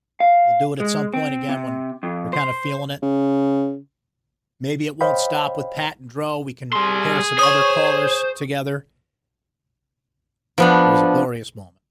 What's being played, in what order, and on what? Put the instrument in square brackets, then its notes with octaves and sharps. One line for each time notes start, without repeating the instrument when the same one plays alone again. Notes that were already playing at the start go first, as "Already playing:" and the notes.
[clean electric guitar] F5
G#3
C4
C3
F2
C5
[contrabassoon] C#3
[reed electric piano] C5 C#5 D#5 F5 G5 B5
[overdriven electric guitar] G3 C6 [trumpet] G#4
[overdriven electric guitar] C5 [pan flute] C#5 [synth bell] C#6 D#6
[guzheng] F3 B3 D4